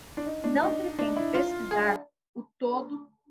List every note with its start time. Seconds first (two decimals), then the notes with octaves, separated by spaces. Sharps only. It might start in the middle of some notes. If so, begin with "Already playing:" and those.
0.17 D4
0.26 D#4
0.44 D4
0.62 D#4
0.99 D4
1.16 E4
1.34 F4
1.71 G#4